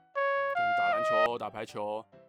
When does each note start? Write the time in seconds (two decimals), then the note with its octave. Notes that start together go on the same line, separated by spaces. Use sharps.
0.16 C#5
0.55 F5
0.93 D#5